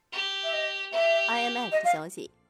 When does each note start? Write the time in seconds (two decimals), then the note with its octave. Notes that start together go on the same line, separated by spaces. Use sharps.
0.13 G4
0.43 E5
0.53 D#5
0.93 G4 E5
1.71 D#5
1.84 F5